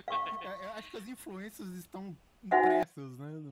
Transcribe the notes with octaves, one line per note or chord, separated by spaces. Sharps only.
F5 C#6
D#4 F#4 C5 E5 F#5 G#5